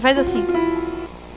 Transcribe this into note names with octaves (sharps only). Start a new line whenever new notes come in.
F4
F#4
F4
F4
E4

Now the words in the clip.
faz assim.